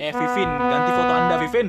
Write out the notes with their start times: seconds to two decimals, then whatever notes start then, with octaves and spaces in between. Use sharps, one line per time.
0.14 B3
0.59 B3